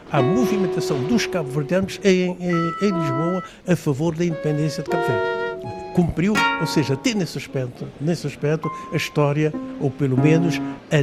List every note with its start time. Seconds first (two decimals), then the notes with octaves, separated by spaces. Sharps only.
0.17 E4 F#4
2.50 E6 B6
2.91 E4
4.29 C#5
4.88 F4 G4 A#4 F5
5.08 F#4 E5
5.63 G#5
6.35 C#4 A#4 A#5
8.63 C6
9.54 C4
10.18 C#3